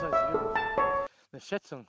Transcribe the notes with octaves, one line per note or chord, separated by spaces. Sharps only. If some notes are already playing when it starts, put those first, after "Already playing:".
Already playing: C#5
E5
A4
A5
C#5